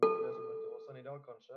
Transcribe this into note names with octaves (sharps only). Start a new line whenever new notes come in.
A4